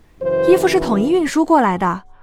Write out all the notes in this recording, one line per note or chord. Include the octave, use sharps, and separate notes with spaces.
F#2 C#3 E3 C5